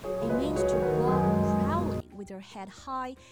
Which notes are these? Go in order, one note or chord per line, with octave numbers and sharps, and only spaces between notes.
F#3 G#4 C#5
C#2
B4 D#5
F#3
F#3 G#4 C#5
D#3
F#4 B4
D#3
F#2 D#4 G#4
G#3
F#2
B2
B2